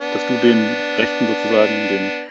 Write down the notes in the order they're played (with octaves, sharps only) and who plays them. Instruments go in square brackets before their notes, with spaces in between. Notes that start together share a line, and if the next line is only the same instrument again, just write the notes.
[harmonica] B3 D4